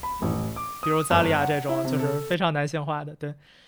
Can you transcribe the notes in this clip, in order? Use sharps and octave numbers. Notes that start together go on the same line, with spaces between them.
B5
A1
D6
D#6
G1
F#5
E4
C3
A4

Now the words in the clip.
嗯，比如扎利亚这种就是非常男性化的，对。